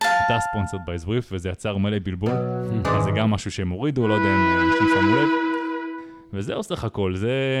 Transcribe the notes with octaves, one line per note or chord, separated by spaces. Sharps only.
F5 A5
B2 F#3
G#1 G#2 D#3 E3 G#3 D4
E4 B4